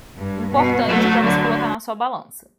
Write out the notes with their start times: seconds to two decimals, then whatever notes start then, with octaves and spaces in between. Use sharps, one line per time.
0.16 G2
0.53 B2
0.89 F#3 A3
1.25 D3 F#3